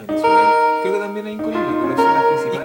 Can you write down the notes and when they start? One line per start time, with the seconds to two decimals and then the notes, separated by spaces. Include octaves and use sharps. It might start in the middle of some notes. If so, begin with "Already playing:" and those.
0.09 D#4
0.24 A#4
1.39 D#4
1.55 F4
1.69 D#4
1.84 C#4
1.98 C#4 A#4